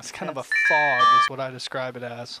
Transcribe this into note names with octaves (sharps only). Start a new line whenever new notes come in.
A6 A#6 D7
G#6 D7
D6 G7